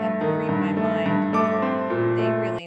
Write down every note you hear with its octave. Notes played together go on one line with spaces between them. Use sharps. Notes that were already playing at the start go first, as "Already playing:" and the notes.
Already playing: G2 A3
D#3
G2
A3
G2
A3 D6
C4
A#2
A3